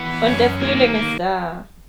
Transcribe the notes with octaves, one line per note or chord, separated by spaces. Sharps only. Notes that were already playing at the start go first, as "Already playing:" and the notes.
Already playing: E3 B3
F#2 C#4
D#3 A#3
A#3
D#3 A#3